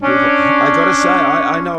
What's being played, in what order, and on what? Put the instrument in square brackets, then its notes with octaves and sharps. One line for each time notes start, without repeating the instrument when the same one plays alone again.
[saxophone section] C#4 D4